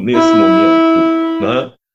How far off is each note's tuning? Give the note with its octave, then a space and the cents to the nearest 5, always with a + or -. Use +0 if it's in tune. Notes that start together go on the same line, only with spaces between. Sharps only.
E4 -15